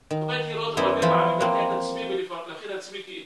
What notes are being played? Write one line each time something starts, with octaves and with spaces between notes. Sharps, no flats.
D#3
F#2 B3 E4 C5 D#5
E3 F3 E4 F4 B5
A#3 C4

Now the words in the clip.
חוויתי לראות אותם הרבה פעמים, להרתיע את עצמי ולהכין את עצמי